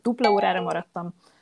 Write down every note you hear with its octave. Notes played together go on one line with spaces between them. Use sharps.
F5 G#5
F5
A#4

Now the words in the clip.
dupla órára maradtam.